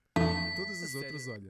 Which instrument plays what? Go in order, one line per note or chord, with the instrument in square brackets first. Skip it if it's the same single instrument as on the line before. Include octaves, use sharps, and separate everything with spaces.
[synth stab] F2 [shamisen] A3 [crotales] B6